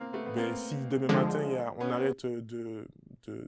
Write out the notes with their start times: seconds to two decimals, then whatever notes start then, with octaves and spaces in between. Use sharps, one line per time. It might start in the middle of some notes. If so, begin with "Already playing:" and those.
Already playing: A#3 C4
0.13 A3 B3
0.26 B3
0.37 A#3 C4
1.09 D3 F3 G#3
1.81 B3 C#4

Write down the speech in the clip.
ben, si demain matin il y a, on arrête de